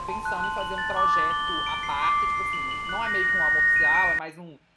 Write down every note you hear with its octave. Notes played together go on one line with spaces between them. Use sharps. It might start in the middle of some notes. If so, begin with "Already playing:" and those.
Already playing: C6
A5
F#6
F#7
F#7
A6
D6
A6
G7
G7
D7
C7
D6
C7
C7
F#7
F#7
F#6
A#6
F#6
A#6
A#6
D#7
D7